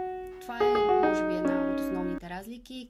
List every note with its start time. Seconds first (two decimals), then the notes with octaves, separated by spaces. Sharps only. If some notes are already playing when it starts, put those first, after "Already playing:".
Already playing: F#4
0.60 G#4
0.75 G#4
0.89 F#4
1.03 D#4
1.45 C#4